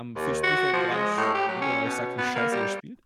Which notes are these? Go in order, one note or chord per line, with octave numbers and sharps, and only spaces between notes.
D#2
F#4
F3
G#3
A2
G4
F#3
C#4
B2
B3
A#3
G3